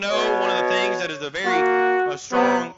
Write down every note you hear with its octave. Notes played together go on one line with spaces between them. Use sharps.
B2 C#5
A#3 F#4
C3 B3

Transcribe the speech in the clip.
know one of the things that is a very uh, strong